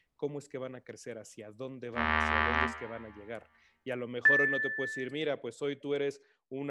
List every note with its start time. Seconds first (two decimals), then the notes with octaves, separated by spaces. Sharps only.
1.95 D#2
4.25 A6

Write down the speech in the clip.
cómo es que van a crecer, hacia dónde van, hacia dónde es que van a llegar. Y a lo mejor hoy no te puedes decir, mira, pues hoy tú eres un